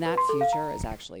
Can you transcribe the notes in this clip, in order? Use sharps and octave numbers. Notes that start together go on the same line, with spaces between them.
B4
C6
A4
F5
A#5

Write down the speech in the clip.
that future is actually